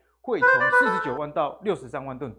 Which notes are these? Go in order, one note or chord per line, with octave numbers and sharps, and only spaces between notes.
B4
C5
D5
B4
A4